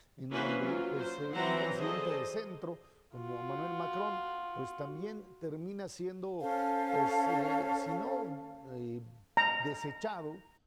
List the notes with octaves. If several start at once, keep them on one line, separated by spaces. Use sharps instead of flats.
E3 A#3 C#4 F#4 B4 C5
F#3 F4
C5
E3 F#3 C4 C5 F#5 A#5
G#4 A4 C5 D5 D#5
F4 F#4
C#4 A4 C5 F5
A#5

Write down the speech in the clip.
en donde pues, eh, un presidente de centro como Emmanuel Macron, pues también termina siendo, pues, eh, si no eh, desechado,